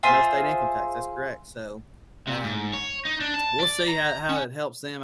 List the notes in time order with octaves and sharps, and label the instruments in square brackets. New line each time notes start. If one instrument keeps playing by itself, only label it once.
[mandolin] F4 G#4 C5 E5
[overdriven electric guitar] C3
G#2
C#5
D#4
D4
A5
D5
A#5
C#4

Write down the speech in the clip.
No, no state income tax. That's correct. So um, we'll see how, how it helps them.